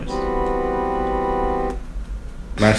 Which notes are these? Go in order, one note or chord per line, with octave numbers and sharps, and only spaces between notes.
E3 G3 B3 C4 F#4 B4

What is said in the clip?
jössz? Mert